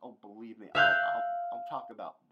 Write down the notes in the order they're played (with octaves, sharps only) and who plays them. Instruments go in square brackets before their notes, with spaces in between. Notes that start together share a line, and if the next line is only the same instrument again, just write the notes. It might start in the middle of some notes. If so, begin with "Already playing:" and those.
[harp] E5 F5 F#6 G6